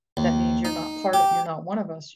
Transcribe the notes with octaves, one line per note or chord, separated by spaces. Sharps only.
D#2
D#4
G4